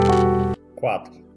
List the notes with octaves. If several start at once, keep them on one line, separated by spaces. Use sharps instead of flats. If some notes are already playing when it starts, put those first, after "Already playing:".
Already playing: E2 B2 G3 G4 A4 B4
F#4